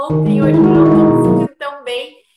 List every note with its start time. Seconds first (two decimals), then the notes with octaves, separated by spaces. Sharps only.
0.10 D#3
0.26 G#3
0.42 D#3 D#4
0.54 E4
0.59 G#3 F#4
0.75 D#3 E4
0.86 D#4
0.91 G#3 E4
1.08 B2
1.24 F#3 A#3